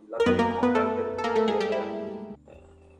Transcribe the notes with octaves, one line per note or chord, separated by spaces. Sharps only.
A#4
F#2 D#3 B3 B4
A#3 A#4
B3 B4
A3 A4
A4
A#3 A#4
A3 A4
G#3 G#4
G3 G4
E4